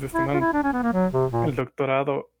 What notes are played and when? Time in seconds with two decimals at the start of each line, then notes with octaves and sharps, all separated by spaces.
0.14 E4
0.34 F4
0.40 E4
0.53 D4
0.63 C#4
0.73 B3
0.83 A#3
0.93 F#3
1.12 C3
1.31 A#2